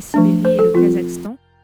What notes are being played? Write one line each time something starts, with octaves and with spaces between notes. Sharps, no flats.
F3 A3 D4
C5
A4
F3 C4 F4